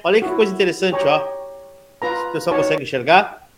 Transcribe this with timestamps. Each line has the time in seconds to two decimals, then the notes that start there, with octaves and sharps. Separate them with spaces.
0.22 E4 F#4
0.92 G4 C#5 A#5
2.02 F4 B4 A#5
2.51 D#4 F#4 C#5 A5